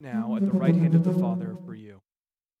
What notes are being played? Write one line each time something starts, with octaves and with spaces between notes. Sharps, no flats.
A3
G3
F#3
E3
E3
E3
F#3